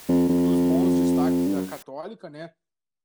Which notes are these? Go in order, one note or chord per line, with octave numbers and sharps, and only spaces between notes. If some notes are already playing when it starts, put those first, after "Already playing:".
F2
F2
G2
F#2